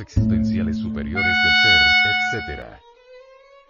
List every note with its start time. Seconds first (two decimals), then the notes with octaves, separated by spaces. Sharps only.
0.16 A2
1.17 F#5